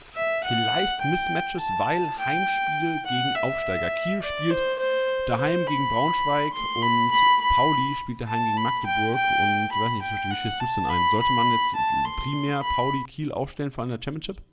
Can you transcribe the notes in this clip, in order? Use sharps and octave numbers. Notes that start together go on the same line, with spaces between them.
E5
F#5
G5
A5
G5
F#5
E5
D5
C5
C5
C5
B5
C6
B5
B5
B5
A5
B5
G5
G5
B5
G5
F#5
A5
B5
B5
A5
C6
B5